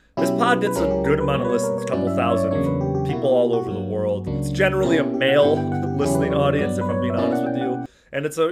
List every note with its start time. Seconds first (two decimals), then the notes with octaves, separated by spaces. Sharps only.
0.17 B2 F#3 C#4 E4 G4
0.47 B4
0.67 B4
0.76 C#2 C#3 F#3 C#4 E4 A#4
0.91 G4
1.05 A#4
1.20 B4
1.34 B2 G3 A#3 C#5
1.45 B4
1.49 C#5
1.63 A#4
1.78 C#5
1.93 G2 F#3 C#4 E4 D5
2.07 E5
2.21 E5
2.30 C#5
2.36 D5
2.51 E2 C#3 F#3 A#3 D4 C#5
2.66 B4
2.81 G4
2.95 G4
3.09 B2 A#3 E4 F#4
3.24 G4
3.53 F#4
3.68 G2 F#3 A#3
4.26 C#2 C#3 F#3 A#3 D4
4.80 A#4
4.84 B2 A#3 C#4 E4 G4
5.14 G4
5.28 F#5
5.43 G2 D3 G3 B3 E4 G5
5.57 G5
5.72 F#5
5.86 G4
6.01 E2 C#3 F#3 C#4 E4 G4
6.15 B4
6.23 D5
6.30 C#5
6.44 D5
6.59 G2 F#3 B3 D5
6.81 B4
6.89 C#5
7.10 E5
7.17 B2 A#3 C#4 E4 D5
7.33 F#5
7.46 G5
7.61 F#5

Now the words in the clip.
This pod gets a good amount of listens, a couple thousand from people all over the world. It's generally a male listening audience, if I'm being honest with you, and it's a